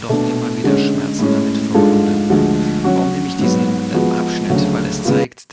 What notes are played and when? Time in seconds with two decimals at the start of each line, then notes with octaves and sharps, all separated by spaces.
0.09 B2 A3 D4
0.64 D3 G#3 C#4
1.19 A2 G#3 C#4
1.74 G#2 G#3 D4 F4 A4
2.30 D2 D3 F3 G#3
2.84 F#3 C#4 F#4
3.39 G#2 F#3 B3
3.94 F3 G#3 B3 F#4
4.49 D2 C#3 F#3 A3 D4
5.05 C#3 G#3 B3 F4